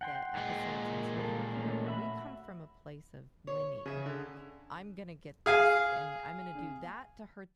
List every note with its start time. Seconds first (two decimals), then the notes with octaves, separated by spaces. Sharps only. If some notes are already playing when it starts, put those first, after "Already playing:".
0.01 F#5 G5 C6
0.36 A#2 G#3
1.18 G3 A#3 A4
1.56 A3 C#4
1.86 F#4 E5 B5
3.47 C#5
3.86 C#3 G#4 E5
4.06 D3
5.46 G#4 F5 G#5